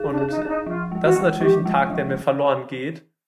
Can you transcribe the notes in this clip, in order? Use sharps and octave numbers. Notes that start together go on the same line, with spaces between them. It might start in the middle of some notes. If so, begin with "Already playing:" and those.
Already playing: D#4 G#4
D4
G#4
D#4
D4 G#4
D#4
F3 F4
G#3
F#4
G#3
F3 G4
G#3
F3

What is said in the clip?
Und das ist natürlich ein Tag, der mir verloren geht